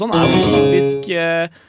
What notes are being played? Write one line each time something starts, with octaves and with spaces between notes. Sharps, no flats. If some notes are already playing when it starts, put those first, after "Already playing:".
E3
C3
F#3
G#2
C#3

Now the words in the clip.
sånn, er jo typisk eh,